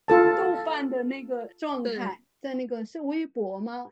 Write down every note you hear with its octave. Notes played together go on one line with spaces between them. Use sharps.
F4 A4 A5